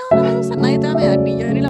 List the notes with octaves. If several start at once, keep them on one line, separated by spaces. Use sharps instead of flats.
C#3 F#3 A3 E5
C#3 F#3 A3
E5
C#3 F#3 A3 D5
C#3 F#3 A3